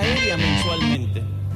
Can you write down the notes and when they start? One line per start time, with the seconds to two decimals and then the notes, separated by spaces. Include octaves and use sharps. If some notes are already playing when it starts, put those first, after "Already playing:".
0.02 D2
0.17 C5
0.39 G2
0.62 C6
0.81 A#3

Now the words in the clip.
aérea mensualmente.